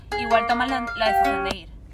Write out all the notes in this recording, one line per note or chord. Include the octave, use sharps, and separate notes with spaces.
G#4
A#3
A#3
A#3
F5
G4
C#4